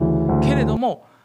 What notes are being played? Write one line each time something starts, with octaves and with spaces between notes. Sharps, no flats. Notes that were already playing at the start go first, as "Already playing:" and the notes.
Already playing: D2 C#3 E3
D2